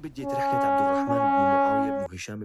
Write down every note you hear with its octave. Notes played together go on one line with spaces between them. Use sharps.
C#4
C#4